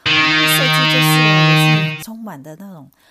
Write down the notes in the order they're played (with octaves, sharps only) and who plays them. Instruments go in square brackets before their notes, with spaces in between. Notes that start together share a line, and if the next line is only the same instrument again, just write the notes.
[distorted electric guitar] D#3